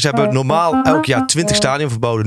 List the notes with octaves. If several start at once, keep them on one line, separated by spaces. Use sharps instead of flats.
A#3
G#3
G#3
C4
C4
D#4
C4
G#3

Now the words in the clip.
Ze hebben normaal elk jaar 20 stadion verboden.